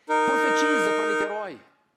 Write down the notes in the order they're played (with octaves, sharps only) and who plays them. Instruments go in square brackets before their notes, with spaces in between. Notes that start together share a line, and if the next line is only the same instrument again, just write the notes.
[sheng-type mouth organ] D#4 A#4